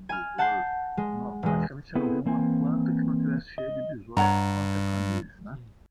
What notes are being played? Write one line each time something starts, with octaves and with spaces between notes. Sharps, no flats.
G#5 F6
F#5 A5 F#6 G6 C7
G#3
E1 G#3
B3 C4 E4 G#4 A4 B4
E3 A#3 C4 G#5
D#5
G2 C#5 F#5 A#5